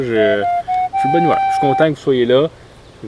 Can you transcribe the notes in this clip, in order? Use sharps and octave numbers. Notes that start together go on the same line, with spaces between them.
E5
F5
F#5
G5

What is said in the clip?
Je, je suis de bonne humeur. Je suis content que vous soyez là.